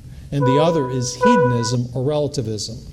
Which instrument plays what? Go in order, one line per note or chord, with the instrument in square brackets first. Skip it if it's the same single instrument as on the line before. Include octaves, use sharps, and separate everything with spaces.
[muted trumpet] B4
B4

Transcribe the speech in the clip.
and the other is hedonism or relativism.